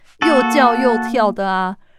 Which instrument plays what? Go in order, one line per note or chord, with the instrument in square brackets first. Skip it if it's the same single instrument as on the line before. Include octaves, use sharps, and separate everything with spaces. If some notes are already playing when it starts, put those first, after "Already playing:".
[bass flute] A#3 [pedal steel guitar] F#4 A4